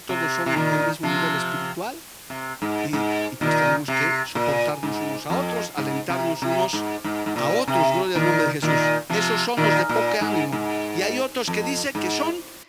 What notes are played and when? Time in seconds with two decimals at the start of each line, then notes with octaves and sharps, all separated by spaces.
0.09 C3
0.46 C3
0.56 A#2 D#3
1.03 C3 F3
2.30 C3
2.62 G#2
2.93 G#2
3.41 A#2 D#3
3.88 C3
4.35 A#2
4.83 G#2
5.30 F2
5.77 G#2
6.10 C3
6.42 C3
6.73 G#2
7.04 G#2
7.26 G#2
7.36 A#2
7.68 C3
8.15 A#2 D#3
8.62 A#2 D#3
9.09 C3 F3
9.57 A#2 D#3
9.89 A#2
10.21 G#2
10.52 G#2
11.48 F2
11.95 G#2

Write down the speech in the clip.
todos son del mismo nivel espiritual y, y pues tenemos que soportarnos unos a otros, alentarnos unos a otros, gloria al nombre de Jesús. Esos son los de poco ánimo. Y hay otros que dicen que son